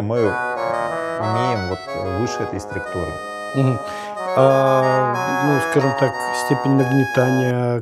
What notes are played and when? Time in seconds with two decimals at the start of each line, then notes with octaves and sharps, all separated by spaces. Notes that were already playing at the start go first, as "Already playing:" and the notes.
0.15 C#5
0.23 B2 B4
0.56 A#2 C#5
0.73 D#5
0.89 E3
1.21 F#3 E5
1.33 D#5
1.43 E5
1.55 F#5
1.70 E5
1.87 C#3 C#5
2.04 G#4
2.20 B2
2.52 G#2
2.69 B4
2.85 F#2 D#5
3.19 G#2
3.51 C#3
3.83 G#3
4.16 F#3 D#5
4.27 C#5
4.38 A#4
4.49 G#3 G#5
4.65 G#5
4.82 G#3 A#5
5.14 F#3 G#5
5.47 E3
5.79 C#3 A#5
5.96 A#5
6.13 B2 A#5
6.78 G#5
7.11 A#2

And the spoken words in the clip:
мы имеем вот выше этой структуры. Угу. А, ну, скажем так, степень нагнетания,